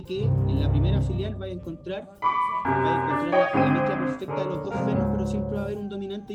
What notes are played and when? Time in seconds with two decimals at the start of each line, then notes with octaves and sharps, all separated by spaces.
0.15 C2 G2 D#3
2.22 B5 C#6 D6
2.65 F#2 C3
3.10 D4
3.32 C#5 D#5 G5 D#6
3.53 G#1 D3 G#3 C4 G5 D#7
4.28 D3 G#4 A#4 C#5
4.71 F2 C3 G3 G#3 A#4 F5
4.92 C#2 G#2 F#3